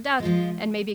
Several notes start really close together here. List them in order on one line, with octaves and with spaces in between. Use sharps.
G#3 F4 F3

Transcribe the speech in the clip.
death and may be